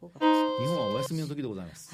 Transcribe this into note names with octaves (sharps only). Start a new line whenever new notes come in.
D#4 C5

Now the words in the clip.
5月の日本はお休みの時でございます。